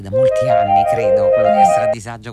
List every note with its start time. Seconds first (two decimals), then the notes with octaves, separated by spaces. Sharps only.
0.13 C5
0.30 D#5
0.49 F5
0.67 G5
0.84 D#5
0.96 A#4
1.02 C5
1.20 C5
1.32 D#5
1.44 F5
1.55 G5
1.67 D#5